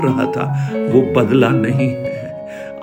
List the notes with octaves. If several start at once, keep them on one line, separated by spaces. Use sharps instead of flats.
C4
A4
C#3
A3
G#3
A4
G#3
E4
C#3
B2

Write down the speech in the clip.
रहा था, वो बदला नहीं है।